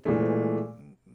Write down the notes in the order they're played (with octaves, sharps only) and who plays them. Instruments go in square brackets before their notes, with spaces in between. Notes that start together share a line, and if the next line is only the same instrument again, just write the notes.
[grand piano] A#2 E3 G#3 A3